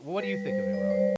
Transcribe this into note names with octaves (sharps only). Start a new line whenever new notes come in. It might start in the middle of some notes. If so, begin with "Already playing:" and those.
G3 B4
G3 C5
G3 D5
C5
G3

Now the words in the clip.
What do you think of it, Rohit?